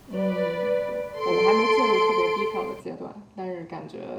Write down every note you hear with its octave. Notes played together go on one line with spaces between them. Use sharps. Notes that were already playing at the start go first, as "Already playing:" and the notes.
B4 D5
A4 C6 D7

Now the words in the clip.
嗯，我们还没进入特别 detail 的阶段，但是感觉